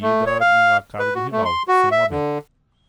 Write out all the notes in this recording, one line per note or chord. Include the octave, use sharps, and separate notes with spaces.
A3
C#5
F5
B4
F#4
A3
C6
F#4
E5
D3